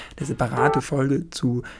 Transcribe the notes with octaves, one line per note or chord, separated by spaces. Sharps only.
G4 A4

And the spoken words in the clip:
eine separate Folge zu